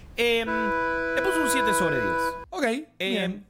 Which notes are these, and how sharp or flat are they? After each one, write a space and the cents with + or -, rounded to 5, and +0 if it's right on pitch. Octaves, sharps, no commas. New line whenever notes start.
E4 +0 B4 +0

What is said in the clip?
Eh, le puse un 7 sobre 10. Ok, Eh, bien.